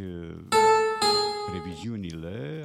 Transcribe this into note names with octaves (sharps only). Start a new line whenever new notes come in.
A4
G#4